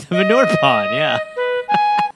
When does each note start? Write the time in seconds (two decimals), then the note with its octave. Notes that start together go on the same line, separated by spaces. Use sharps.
0.13 D#5
1.36 B4
1.68 G#5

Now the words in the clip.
The manure pond. Yeah.